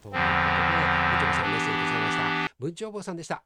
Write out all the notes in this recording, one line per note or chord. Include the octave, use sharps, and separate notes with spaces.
E2 D3 F3 C4
E3 B3 D4 G4